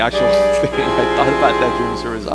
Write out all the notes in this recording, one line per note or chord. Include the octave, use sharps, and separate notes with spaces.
G2 G3 G#4 D5
C4 D4 E4 F4 G4 G#4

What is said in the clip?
actual thing. I thought about that during service. Oh,